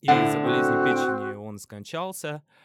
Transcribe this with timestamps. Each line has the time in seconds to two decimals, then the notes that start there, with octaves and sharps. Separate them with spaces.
0.08 A2 D3 E4 C5 F#5
0.43 C4 F#4
0.91 G5